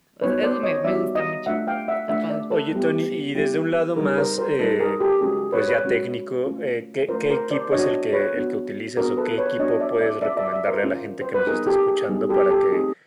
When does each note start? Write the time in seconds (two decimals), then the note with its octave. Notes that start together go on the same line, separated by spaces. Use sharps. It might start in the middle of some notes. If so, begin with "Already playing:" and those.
0.21 G3 B3 D#4 F#4 B4 C#5
0.42 C5 D5
0.63 C#5 D#5
0.84 G3 B3 D#4 F#4 D5 E5
1.15 D#5 F5
1.46 A3 D4 F4 E5 F#5
1.67 F5 G5
1.88 E5 F#5
2.09 A3 D4 F4 E5 F#5
2.30 D5 E5
2.50 A4 B4
2.72 G3 B3 E4 G4
3.34 G3 B3 E4 G4
3.96 G3 A#3 D#4 G#4 A#4
4.17 A#4 C5
4.38 A#4 C5
4.59 G3 A#3 D#4 A4 B4
4.80 G#4 A#4
5.00 G4 A4
5.21 G#3 C#4 F#4 G#4
5.37 G#4
5.52 B4 C#5
5.68 B4 C#5
5.84 G#3 C#4 F#4
6.46 A3 C#4 F4
7.08 A3 C#4 F4 A#4 C5
7.30 A#4 C5
7.51 C5 D5
7.71 B3 D4 F#4 C#5 D#5
8.13 B4 C#5
8.34 B3 D4 F#4
8.96 B3 D4 F#4 G#4 A#4
9.17 A4 B4
9.38 B4 C#5
9.59 B3 D4 F#4 C#5 D#5
9.80 D5 E5
10.01 D5 E5
10.22 A#3 C#4 F4 D5 E5
10.37 D5 E5
10.53 D5 E5
10.68 A#4 C5
10.83 A#3 C#4 F4
11.21 C5
11.34 B4
11.47 G3 B3 D#4 G#4 A#4
11.67 G4 A4
11.88 G#4
12.08 G3 B3 D#4 G#4
12.29 G4 A4
12.50 G4 A4
12.71 A3 C4 D#4 G4 G#4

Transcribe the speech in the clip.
eso me, me, gusta mucho. Está padre. Oye, Tony, y desde un lado más, eh, pues ya técnico, eh, ¿qué, ¿qué, equipo es el que, el que utilizas o qué equipo puedes recomendarle a la gente que nos está escuchando para que